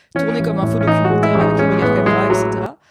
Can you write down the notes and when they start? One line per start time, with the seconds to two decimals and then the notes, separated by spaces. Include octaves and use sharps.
0.15 E3 C#4
0.39 A1
0.62 A2
0.81 C#4
0.86 E3 D#4
1.05 F#4
1.10 G#3
1.23 E4
1.35 A1
1.41 D#4
1.59 G#3 C#4
1.82 A2 B3
2.06 G#3 E4
2.30 F#3 E4